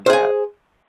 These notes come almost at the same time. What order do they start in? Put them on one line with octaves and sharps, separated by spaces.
C5 G#4 G#5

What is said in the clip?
bad.